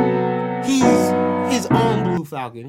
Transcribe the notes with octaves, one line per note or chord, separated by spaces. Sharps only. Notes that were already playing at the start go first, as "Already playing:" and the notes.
Already playing: C3 F#3 B3 F#4 A4
G2 F#3 B3 D#4
C2 C3 F#3 A3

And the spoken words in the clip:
he's his own Blue Falcon.